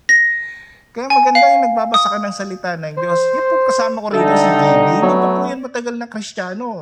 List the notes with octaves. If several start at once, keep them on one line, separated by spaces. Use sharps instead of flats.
A#6
G#5
F5
D#6
C5
D3 G3 D#4 A4 E5 A5
F#3 A3 B3